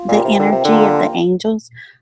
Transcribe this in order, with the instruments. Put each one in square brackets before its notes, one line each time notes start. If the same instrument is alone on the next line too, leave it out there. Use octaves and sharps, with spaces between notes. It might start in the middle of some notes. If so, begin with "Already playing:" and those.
Already playing: [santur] F4
[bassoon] A#2 [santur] G3 C4 G4 A#4
[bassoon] C3
D3
C3
D3
[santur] F3 A#3 F4 A#4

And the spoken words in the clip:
the energy of the angels,